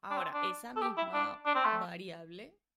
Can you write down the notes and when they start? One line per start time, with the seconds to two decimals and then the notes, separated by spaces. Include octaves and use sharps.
0.10 D4
0.17 C4
0.33 D4
0.76 A4
0.82 G4
0.97 E4
1.14 D4
1.46 D4
1.55 C4
1.65 A3